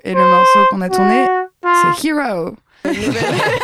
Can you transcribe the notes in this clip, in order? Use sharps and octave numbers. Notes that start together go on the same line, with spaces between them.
C5
F#4
F4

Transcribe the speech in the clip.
Et le morceau qu'on a tourné, c'est Hero.